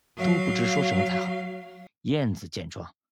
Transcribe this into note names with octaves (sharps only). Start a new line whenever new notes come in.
F#3 F5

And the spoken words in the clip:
都不知说什么才好。晏子见状，